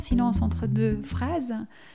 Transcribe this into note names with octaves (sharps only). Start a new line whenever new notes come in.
D3 G3
E2
C3
C#4
F2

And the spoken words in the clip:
silence entre deux phrases,